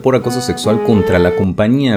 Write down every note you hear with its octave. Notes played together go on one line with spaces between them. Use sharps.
B3
G#3
A4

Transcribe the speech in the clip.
por acoso sexual contra la compañía.